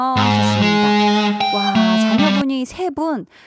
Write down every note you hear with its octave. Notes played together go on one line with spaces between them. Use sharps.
G#2
G#3
G5
A3
G3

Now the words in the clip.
하셨습니다. 와, 자녀분이 세 분.